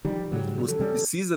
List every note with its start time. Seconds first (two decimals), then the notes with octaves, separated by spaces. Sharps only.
0.05 D#3 F3 G3 G4
0.32 C#3 F#3
0.68 E3 A4
0.79 C3 G3 C#4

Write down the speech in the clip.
Uhum. Você precisa